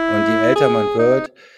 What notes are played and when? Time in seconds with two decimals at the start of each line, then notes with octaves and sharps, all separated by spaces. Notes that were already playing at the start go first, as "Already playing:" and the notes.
Already playing: E4
0.56 G#4
0.99 D#4